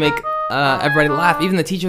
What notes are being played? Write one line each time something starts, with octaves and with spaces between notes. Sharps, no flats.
A#4
D#5
F#3
G#5
D4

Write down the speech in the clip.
make uh, everybody laugh. Even the teacher